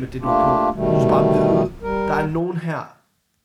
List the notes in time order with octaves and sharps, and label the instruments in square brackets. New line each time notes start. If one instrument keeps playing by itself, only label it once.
[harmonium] A3 A#3 D4 F4 G4
B2 D#3 G3 A3
G3 A#4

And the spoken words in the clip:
med det, du har på. Du skal bare vide, der er nogen her,